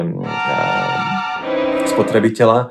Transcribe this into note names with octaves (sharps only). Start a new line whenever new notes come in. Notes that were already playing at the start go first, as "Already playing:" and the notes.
F#5 A5 A#5 D6 F6
E3 C4 C#4 D#4 E4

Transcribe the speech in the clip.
um, spotrebiteľa,